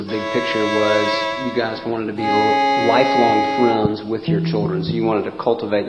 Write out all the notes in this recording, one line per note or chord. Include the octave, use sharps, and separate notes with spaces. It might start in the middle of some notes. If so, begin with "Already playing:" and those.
E4 C#5
C#4 G#4
E3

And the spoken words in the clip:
a big picture was you guys wanted to be lifelong friends with your children. So you wanted to cultivate